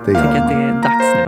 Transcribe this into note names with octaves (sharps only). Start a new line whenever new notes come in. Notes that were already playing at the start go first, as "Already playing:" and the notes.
Already playing: A#2
A#3 F5
A#3
A#3 A#5
C5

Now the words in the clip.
Det Jag gör tycker man. att det är dags nu.